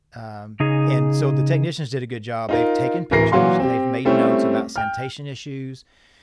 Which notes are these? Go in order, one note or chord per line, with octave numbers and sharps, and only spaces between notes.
C#3 D#4 G#4
D#4 F4 A#4
D1 E3 A#4 A#6 C7
A#2 E3 F#3 F#4 F5 C6
C4 G4
G3 A3 C4 C#4 E4
G5 F6